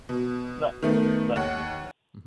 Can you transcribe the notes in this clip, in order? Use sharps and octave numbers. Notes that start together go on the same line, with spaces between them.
B2
D#3 A3 B3
D#2 C#5 F#5